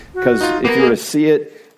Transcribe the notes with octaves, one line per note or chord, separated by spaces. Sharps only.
F#4
D#4 F4
A#3 B3 A#4
G#4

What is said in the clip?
Because if you were to see it